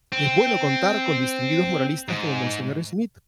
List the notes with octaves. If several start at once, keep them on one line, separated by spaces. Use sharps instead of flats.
C4
G#2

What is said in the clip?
es bueno contar con distinguidos moralistas como Monseñor Smith,